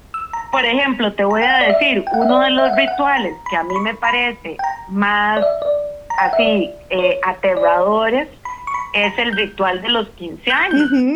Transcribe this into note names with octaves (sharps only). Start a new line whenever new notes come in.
E6
A#5
A#5
A#5
G5
F#5
D5
E5
G5
F#5
E5
D5
E5
F#5
E5
F#5
A#5
B5
B5
C#6
B5
G5
A#5
D5
E5
D5
A#5
G5
F#5
E5
D5
C#5
D5
B5
C#6
B5
A#5
G6
G6
G6
F#6